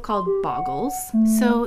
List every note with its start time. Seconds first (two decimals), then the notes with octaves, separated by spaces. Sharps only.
0.09 C6
0.26 G4
0.49 F#5
1.13 A3